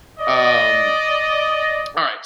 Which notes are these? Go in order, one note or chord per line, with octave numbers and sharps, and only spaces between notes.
D5 D#5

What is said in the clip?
Um, all right.